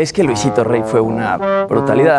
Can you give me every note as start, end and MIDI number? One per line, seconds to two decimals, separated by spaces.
0.22 0.60 44
0.61 0.97 45
1.00 1.33 35
1.38 1.62 55
1.71 2.05 49